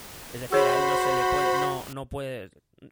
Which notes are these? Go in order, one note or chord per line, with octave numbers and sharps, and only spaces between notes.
F#4 G#4 C5 C#5 B5